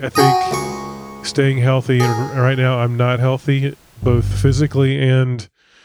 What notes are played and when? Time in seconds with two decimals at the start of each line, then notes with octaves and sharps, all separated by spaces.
0.15 F#4 G5 G#5 A#5 D#6
0.51 C#2 G#3 C#6
2.00 G#4 A#4
4.02 G1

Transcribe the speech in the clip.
I think staying healthy, and right now I'm not healthy, both physically and